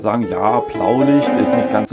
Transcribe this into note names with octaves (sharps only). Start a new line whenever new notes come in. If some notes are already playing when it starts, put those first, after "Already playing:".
A4
G#4
E4
D4
B3
C4
C4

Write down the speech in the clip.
sagen, ja, Blaulicht ist nicht ganz